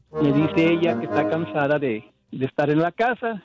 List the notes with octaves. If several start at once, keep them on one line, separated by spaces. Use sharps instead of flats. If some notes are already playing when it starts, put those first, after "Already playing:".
D#2 D#3
G#3
G2 G3
G3
G#2 G#3
A#2 A#3
G#2 G#3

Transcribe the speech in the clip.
me dice ella que está cansada de, de estar en la casa.